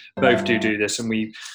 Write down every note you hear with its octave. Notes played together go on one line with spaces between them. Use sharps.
G2 C5
F5
E5
F4
E5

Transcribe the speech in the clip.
both do do this, and we